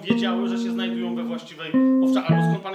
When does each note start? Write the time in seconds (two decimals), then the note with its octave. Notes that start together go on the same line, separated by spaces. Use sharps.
0.10 A#3
1.74 C4
2.29 E3 A#3 A4 D5 G#5